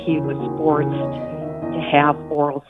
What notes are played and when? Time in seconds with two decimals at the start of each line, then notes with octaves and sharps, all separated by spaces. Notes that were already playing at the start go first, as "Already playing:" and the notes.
Already playing: D#2 C#5
0.09 C#3 E3
0.24 G#4
0.39 D#2 F#4
0.60 F#4
0.70 C#3 E3
0.80 G#4
0.92 C#5
1.00 E2 D#5
1.21 D#5
1.31 D#3
1.41 E5
1.62 E2 D#5
1.92 D#3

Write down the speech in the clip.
he was forced to have oral